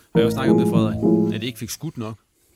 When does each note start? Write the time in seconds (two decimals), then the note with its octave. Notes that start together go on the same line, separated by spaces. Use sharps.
0.15 A1 A#4
0.44 A2 F3 G#3
0.74 A1
1.02 A2 F3 G#3